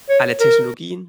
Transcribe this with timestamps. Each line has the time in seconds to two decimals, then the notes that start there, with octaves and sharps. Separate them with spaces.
0.09 C#5
0.40 A#4